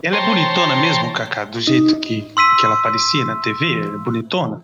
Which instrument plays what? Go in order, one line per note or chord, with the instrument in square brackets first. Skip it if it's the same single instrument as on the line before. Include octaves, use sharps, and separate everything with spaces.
[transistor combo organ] C5 C#5 G5 A5 A#5 C6
[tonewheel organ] D#4
[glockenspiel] C6 E6 B6 D#7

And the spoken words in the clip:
Ela é bonitona mesmo, Kaká, do jeito que que ela aparecia na TV, é bonitona?